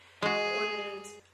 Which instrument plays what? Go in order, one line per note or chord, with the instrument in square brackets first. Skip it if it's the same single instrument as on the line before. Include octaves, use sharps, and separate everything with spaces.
[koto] G#3 F#4 [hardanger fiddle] G#4